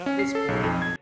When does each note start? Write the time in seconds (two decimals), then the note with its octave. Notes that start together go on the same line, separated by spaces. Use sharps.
0.06 C#4
0.19 C7
0.35 A4
0.48 B1
0.64 F2
0.82 G#6